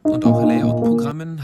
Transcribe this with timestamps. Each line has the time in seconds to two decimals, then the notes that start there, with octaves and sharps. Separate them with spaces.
0.05 D#4
0.25 A#2
0.43 D#4
0.63 A#2
0.82 A#3